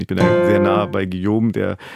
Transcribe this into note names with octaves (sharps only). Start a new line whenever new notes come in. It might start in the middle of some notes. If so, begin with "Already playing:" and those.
F3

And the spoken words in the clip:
Ich bin da sehr nah bei Guillaume, der